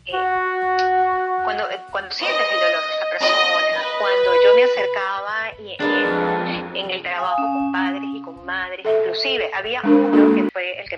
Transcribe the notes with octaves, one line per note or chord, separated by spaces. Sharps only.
F#4
D#5
D#5
B4
G#3 A#3 B3 D4
F2
F5 G#5 D#6
C#4
A4 E5
G#3 D4 A#4
A#3 D4 F#4 A4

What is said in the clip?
Eh, cuando, cuando sientes el dolor de esa persona, cuando yo me acercaba y, en, en, el trabajo con padres y con madres, inclusive había uno que fue el que